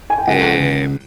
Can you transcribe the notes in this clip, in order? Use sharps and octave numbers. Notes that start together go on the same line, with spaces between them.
G#5
G5
C#2 F#5
C#3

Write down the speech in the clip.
Eh,